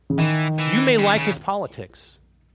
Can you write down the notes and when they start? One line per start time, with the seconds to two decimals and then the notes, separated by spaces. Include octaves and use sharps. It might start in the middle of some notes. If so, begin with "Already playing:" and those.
0.10 C#3
0.18 D#3 E3
0.58 E3
0.98 C#3
1.17 C#3